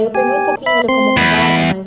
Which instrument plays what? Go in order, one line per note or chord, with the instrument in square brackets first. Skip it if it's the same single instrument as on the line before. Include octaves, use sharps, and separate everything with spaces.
[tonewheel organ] G4 G#5
E5 B5
C4 C6
[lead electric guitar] E2 [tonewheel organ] B5